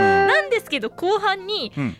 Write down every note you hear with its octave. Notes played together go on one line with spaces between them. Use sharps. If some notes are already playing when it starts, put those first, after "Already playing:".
Already playing: G4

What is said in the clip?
なんですけど後半にうん。